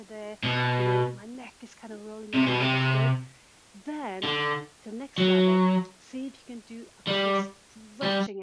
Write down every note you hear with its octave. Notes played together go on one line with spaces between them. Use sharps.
B2
C3
B2
C3
D3
F#3
G3
G3